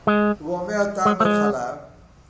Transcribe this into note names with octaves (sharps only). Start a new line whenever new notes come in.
G#3
G#3
A3
G#3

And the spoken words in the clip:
הוא אומר טעם בהתחלה,